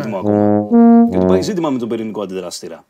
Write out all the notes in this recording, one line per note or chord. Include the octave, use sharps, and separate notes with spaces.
G#2
A#3
F#2